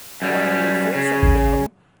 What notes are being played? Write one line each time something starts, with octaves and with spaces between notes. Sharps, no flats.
F#2 G3
C#3
A1